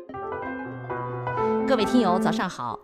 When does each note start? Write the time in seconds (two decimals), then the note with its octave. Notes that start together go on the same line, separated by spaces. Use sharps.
0.14 G4
0.23 A4
0.32 B4
0.42 C4 C5
0.65 B2
0.90 B2 B4
1.13 B2
1.27 B4
1.37 A3 A4
1.60 C4
1.79 A4
1.84 A3 G4
2.08 A3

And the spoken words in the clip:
各位听友，早上好！